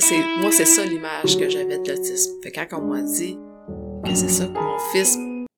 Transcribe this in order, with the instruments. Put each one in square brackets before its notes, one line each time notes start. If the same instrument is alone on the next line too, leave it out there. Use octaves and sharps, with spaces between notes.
[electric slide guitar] E4
[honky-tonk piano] F#3
[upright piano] G#3 D4
D#1
A#1 F#2 F7
G#4 A#4 A5 B5
B3 D#7